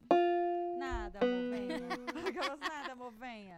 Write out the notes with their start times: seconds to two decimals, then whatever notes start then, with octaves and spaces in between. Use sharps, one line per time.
0.11 F4
1.21 B3